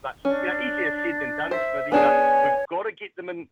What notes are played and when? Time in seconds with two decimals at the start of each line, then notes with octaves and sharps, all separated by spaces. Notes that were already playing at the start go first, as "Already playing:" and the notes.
0.25 C#4 D4
1.51 C5 E5
1.92 B3 D4 G#4 C#5 G#5